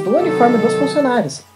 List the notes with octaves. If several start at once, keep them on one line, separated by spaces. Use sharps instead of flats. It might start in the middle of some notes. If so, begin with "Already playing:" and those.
Already playing: G4
C3 D#3 F#3 B3 A4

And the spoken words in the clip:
do uniforme dos funcionários.